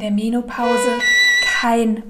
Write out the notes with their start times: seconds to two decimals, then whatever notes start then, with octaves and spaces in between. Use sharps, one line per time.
0.61 B4
1.02 B6